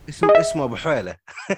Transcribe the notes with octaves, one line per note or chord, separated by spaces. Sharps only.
G#4
D#5
E5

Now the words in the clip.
اسم اسمه أبو حويلة.